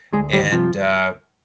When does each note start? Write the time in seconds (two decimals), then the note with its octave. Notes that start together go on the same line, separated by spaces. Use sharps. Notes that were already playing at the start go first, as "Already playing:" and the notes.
0.13 D2 G#3 G#4
0.33 D#3 G3 G4
0.52 C3 F3 F4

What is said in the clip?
and uh,